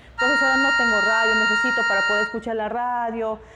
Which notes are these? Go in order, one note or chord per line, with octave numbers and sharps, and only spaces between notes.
A#5 F6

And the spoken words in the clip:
profesora, no tengo radio, necesito para poder escuchar la radio,